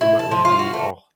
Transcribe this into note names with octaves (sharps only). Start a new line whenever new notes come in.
E4
A5
F3
F4
F#4
A3